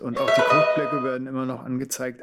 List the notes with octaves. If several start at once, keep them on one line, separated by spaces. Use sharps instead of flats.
C#5
E5
B4
D#5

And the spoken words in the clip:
Und auch die Codeblöcke werden immer noch angezeigt.